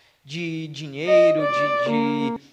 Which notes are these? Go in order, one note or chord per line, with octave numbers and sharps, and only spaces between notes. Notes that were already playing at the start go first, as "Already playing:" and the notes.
D#5
D5
A#3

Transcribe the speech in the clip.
de dinheiro, de, de